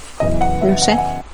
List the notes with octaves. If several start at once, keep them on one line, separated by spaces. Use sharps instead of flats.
F#2 C#3 E3 B3 E4 D#5
F#5
E5
F#5
G#5
F#5